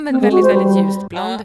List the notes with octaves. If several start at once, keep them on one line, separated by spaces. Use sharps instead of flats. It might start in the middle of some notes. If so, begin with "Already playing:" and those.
C4
G#3
F#4
C5
G3